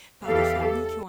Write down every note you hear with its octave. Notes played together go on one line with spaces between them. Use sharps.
E2 E3 G4 A4 F5
A4